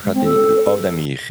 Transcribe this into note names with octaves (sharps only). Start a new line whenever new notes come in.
G#3
C4
A4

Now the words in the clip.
gaat niet. Houd hem hier.